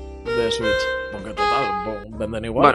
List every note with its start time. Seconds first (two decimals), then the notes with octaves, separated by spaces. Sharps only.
0.27 A#4
0.63 C5
1.38 G#4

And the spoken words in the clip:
de Switch. Porque total, bo- venden igual.